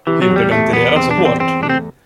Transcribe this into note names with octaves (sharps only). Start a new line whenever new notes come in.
C3 E3
F#3
E2
G3
C3 A3
E2 B3
E2 C4
D4
E2
C4
E2 C4
A3 D4
C4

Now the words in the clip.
hyperventilerade så hårt. Mm.